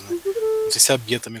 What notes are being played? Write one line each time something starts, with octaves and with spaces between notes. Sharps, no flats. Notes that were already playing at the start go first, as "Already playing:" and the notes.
F4
G4
A#4
A4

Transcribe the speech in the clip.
né? Não sei se a Bia também